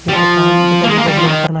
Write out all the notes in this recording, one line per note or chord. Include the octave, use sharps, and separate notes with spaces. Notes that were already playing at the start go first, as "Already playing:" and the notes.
G3
F3
A#3
G#3
A#3
G3
F3
D#3